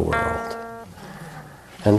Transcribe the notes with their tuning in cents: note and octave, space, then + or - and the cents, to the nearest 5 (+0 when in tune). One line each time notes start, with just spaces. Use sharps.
A#3 -30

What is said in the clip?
world. And